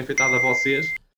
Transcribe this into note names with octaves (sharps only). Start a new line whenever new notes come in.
C7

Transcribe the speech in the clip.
afetado a vocês